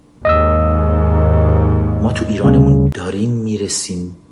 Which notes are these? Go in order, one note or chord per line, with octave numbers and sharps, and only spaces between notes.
D#2 G#2 D#5 D#6 E6
D2 C#3 G3